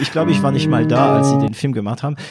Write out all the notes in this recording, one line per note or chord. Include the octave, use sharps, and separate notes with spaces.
G2
D#3
C#3 D#5 G#5 D6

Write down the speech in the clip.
Ich glaube, ich war nicht mal da, als sie den Film gemacht haben.